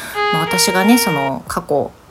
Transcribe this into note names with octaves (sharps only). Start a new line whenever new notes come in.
G#4
A#4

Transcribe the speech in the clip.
まあ私がねその過去